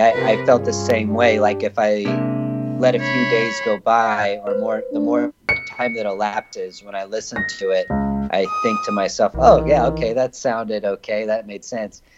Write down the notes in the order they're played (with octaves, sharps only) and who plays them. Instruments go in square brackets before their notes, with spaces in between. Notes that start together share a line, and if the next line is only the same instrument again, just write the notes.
[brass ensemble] B1 F3 [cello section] C3 A#4 B4
[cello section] G2 [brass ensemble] C#4 F4 G#4
[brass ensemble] D4 G4
[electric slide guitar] C3 G#3 A#3 [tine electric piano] D4 E5
[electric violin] C#5 B5
[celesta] F5
B4 C5
[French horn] D4
[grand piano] C#7
A#6
C#2
[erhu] D#6
[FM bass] B1 [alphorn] D#3 [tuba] E3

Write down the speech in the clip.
I i felt the same way. Like if i let a few days go by or more the more time that elapses when i listen to it i think to myself oh yeah okay that sounded okay that made sense.